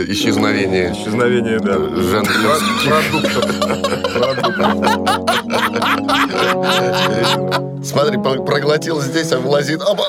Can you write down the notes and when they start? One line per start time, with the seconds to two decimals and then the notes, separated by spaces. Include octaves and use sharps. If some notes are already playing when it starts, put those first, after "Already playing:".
0.11 D#4
0.19 B2 C#4
0.49 A#2
0.63 F#3
0.78 G#2
0.98 F#3
1.06 G#2 G#3
1.22 A#3
1.29 G#3
1.35 F#2
1.61 G#2 G#3
1.72 A#3
1.94 A#2 G#3
2.06 B3
2.16 A#3
2.22 G#2
2.37 A#3
2.51 F#2
2.59 G#3
2.70 A#3
2.82 G#3
4.38 E3
4.47 F#3
4.55 F#2 G#3
4.99 A#3
5.43 G#2 A#3
5.86 C#4
6.30 F#3 B3
6.52 C#3
6.74 C#3
6.95 C#3
7.99 E3
8.04 D#3 G#3
8.26 D#3
8.33 F#3
8.41 C#3
8.48 D#3
8.63 E3
8.70 C#3
8.92 D#3 E3
9.35 F#3